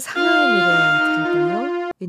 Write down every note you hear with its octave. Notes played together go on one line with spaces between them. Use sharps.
F4 F5
D#4
F4